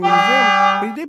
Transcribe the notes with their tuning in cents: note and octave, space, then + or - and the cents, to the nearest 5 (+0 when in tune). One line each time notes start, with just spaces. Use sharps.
G3 -20 G#4 -45